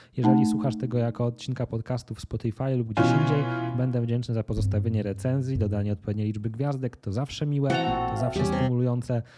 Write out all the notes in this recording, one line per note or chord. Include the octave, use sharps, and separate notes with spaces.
A3 D#4 F#5 A5
B2 E3 C#4 F4 G#5
G2 C4
F#2
E3 C4 F#4 A4 A#5
A1 A#2
E5 F5
E2 G3 C#4 G4
C3